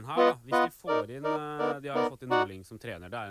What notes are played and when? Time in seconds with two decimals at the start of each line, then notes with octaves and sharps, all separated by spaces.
0.16 B3 F4 B4 D#5 F#5
0.52 B3 F4 B4 D#5 F#5
0.87 D#4 A#4 D5
1.23 D#4 A#4 D5
1.59 B3 D#4 A#4 D5
1.94 B3 D#4 A#4 D5
2.30 D#4 F#4 D5 F#5